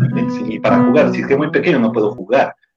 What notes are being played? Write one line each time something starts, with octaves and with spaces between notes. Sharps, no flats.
B3
B3
F#3
E3
B2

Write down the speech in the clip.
y para jugar, si es que es muy pequeño no puedo jugar,